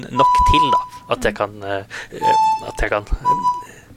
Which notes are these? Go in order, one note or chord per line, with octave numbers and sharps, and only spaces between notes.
B5
A5
B5
B5